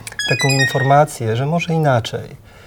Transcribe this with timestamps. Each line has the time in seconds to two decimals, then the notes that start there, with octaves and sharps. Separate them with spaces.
0.19 G#6
0.29 D#7
0.39 B6
0.49 D#7
0.59 A#6